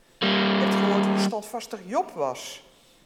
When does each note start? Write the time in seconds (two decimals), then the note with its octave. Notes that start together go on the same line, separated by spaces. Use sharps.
0.23 G3 A#3